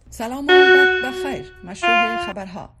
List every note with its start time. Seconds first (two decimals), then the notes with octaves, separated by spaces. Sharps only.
0.49 F#4
1.83 F4